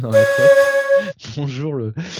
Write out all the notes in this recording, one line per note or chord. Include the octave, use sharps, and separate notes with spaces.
C#5